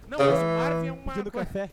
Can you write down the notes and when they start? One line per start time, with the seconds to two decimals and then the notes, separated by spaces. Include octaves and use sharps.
0.19 C#3
0.29 E3